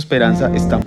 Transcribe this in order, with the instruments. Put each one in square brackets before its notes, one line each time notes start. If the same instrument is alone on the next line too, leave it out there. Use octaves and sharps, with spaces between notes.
[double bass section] F1 D#2 F3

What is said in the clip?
esperanza están